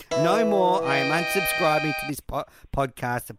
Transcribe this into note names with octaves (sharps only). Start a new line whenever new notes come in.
E3 E4
D#5 G5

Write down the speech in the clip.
No more. I am unsubscribing to this po- podcast.